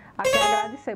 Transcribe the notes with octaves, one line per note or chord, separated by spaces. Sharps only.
C5
C#5
G#4